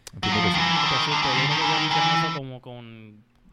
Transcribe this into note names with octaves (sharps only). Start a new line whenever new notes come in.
F#3
F3
D#3
E3
D3
D#3
D3
C#3
D3
D#3
E3
D#3
E3